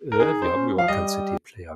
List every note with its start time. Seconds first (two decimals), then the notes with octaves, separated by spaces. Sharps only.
0.12 A#4
0.19 D#4 G#4
0.42 C4 C5
0.54 C#4
0.77 F3 F5
0.88 G3 D#5